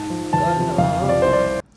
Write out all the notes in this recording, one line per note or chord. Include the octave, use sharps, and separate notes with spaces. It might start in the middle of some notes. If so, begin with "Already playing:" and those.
Already playing: G#2 A5
F3
E2 A5
C3 F3
F2 F5
C3 F3
D5
C2 C5
D5